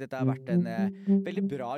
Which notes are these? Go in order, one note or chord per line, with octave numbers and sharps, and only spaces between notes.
C3
F3
G3
G3
G3